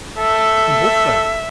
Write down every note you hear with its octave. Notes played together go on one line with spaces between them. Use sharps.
A4 E5